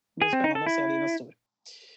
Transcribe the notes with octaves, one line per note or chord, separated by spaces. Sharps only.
G#4
C4
D#4
A4
E4